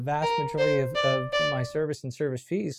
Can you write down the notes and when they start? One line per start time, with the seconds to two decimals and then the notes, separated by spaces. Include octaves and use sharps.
0.22 A#4
0.58 C5
0.95 D5
1.33 D5